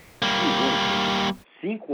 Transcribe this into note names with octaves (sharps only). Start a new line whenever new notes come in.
G3 A#3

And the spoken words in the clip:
que juntam cinco